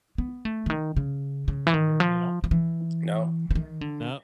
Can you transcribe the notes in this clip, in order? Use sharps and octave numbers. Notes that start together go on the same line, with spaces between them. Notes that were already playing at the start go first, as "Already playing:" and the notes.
B3
A3
D3
D#3
C#3
C#3
E3
D#3
F3
F3
E3
E3
D#3
D3